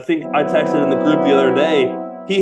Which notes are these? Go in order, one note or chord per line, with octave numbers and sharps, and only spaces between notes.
F#3 B3 C4 E4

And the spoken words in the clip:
think I texted in the group the other day. He